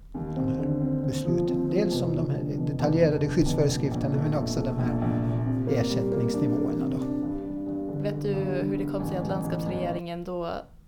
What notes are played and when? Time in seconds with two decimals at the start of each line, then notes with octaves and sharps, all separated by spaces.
0.14 D#2
0.36 C4
0.59 D3
0.81 C4
1.03 C4
1.25 F3
1.48 C4
1.69 F3
1.92 F1
2.14 F1
2.36 D3
2.58 F1
2.80 F1
3.02 F1
3.25 D3
3.46 F1
3.69 A#1
3.91 A#1
4.13 A3
4.35 A#1
4.57 A3
4.79 A#1
5.01 A#1
5.24 A#2
5.45 C3
5.67 A#3
5.90 G3
6.12 A#3
6.34 D4
6.56 A#3
6.78 C3
7.01 D4
7.22 G2
7.45 G2
7.66 G2
7.88 D3
8.11 D3
8.33 G2
8.55 D3
8.77 D3
8.99 A1
9.22 A1
9.44 A1
9.66 A1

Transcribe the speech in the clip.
de här besluten. Dels om de här detaljerade skyddsföreskrifterna men också de här ersättningsnivåerna. Då. Vet du hur det kom sig att landskapsregeringen då